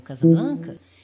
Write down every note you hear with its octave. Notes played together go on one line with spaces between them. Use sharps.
E3